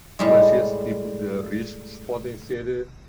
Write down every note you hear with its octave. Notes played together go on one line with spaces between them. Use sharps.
A2 G3 G#3